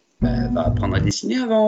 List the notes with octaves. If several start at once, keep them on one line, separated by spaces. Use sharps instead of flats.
G#1 B2 A#3 B3
A#1 G2 A#2
F#2 A2 D#3 F#3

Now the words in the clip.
Ben, va apprendre à dessiner avant.